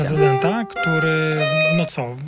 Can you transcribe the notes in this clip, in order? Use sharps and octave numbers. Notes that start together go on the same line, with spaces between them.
G4
F5
D#5